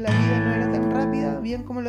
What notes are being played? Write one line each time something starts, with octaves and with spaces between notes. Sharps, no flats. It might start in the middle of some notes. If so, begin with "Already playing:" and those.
A2 E3